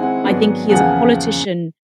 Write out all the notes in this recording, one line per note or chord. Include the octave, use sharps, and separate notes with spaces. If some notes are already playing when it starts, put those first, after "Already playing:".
Already playing: D#3 G#3 C4 E4 F#5 G#5
G#2 D#3 F#3 B3 D4
E2 C#3 F3 A#3 F#5 G#5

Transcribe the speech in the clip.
I think he is a politician